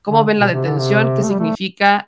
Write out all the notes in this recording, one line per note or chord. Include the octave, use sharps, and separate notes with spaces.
D3
B2
C3
D3
C3
A3
G3
A3